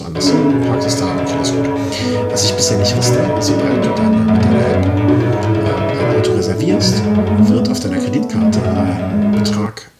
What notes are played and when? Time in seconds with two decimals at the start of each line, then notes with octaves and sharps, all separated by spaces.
0.15 D3 F#3 D4
0.23 C#4
0.26 C#3 E3
0.32 B3
0.38 C#3 C#4
0.50 B2
0.62 B2
0.73 C#3
0.84 B2 D3
0.96 C#3 E3
1.07 D3 F#3
1.18 C#3 E3
1.30 C#3 E3
1.41 B2 D3
1.53 B2 D3
1.64 C#3
1.76 A2
1.87 G#2
1.99 A2 B3
2.14 G#2
2.30 G#2
2.45 F#2
2.56 E2
2.68 F#2
2.79 G#2
2.90 B2 B3
3.02 B2 D3
3.06 D4
3.13 B2 D3
3.22 C#3 E4
3.36 A2 D4
3.48 D3 F#3 C#4
3.59 C#3 E3 C#4
3.70 D3 F#3 B3
3.82 C#3 E3 A3
3.97 C#3
4.13 A2
4.28 F#2 A3
4.35 B2
4.40 C#3
4.44 B3
4.51 B2 D3
4.59 F#2 B3
4.74 F#2 C#4
4.86 A2 D4
4.97 A2 D4
5.08 B2 F#4
5.20 B2 E4
5.33 G#2
5.43 A2
5.55 C#3
5.66 C#3 E3
5.77 C#3 E3
5.89 C#3 E3
6.00 B2 D3
6.03 E4
6.11 A2 F#4
6.35 E4
6.58 D4
6.69 G#2 G#3
6.80 B2 F#3
6.92 A2 G#3
7.03 G#2 G#3
7.15 F#2
7.19 A3
7.27 G#2
7.34 E2 G#3
7.50 B3
7.61 B3
7.84 C#4
7.96 B3
8.18 A3
8.41 G#2 G#3
8.53 F#2
8.56 A3
8.64 F#2
8.72 G#2 C#4
8.87 A2
8.99 F#2
9.10 E2 G#3
9.22 F#2
9.33 A2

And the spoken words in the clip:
woanders hin, parkst es da und wieder ist gut. Was ich bisher nicht wusste, sobald du deine, mit deiner App ähm, ein Auto reservierst, wird auf deiner Kreditkarte ein Betrag